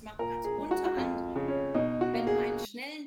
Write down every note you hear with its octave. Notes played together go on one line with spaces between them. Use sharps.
A#2 A#4
G#4
G#3
F#4
F#4
F2 F4
C#3
C#4
B2 D#4
F#4
A#3
G#4